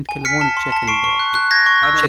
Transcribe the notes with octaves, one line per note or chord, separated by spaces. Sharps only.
G#5
F6 B6 C#7
A5
C6
A5
C#6 C7 D7
C#6
F#6
F#6
G6 G#6 A#6
C#6
E6